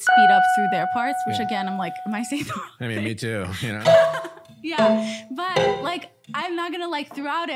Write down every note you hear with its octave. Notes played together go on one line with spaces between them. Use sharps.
F#5 F#6
C#5 E5 F#5 B5
A3
A#1 C5 G5 B5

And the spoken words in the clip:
speed up through their parts, which Yeah. again I'm like, am I saying the wrong I mean, thing? me too. You know. Yeah, but like I'm not gonna like throughout it.